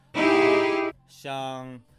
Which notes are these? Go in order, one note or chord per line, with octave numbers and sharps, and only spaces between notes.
D#4 E4 G4 G#4